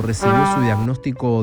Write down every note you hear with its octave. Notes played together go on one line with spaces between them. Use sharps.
G3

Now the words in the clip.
recibió su diagnóstico